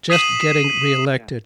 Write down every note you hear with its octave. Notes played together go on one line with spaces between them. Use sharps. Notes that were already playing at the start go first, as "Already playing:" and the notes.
D#6 B6 C7 D#7 E7 F#7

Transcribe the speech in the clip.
Just getting reelected.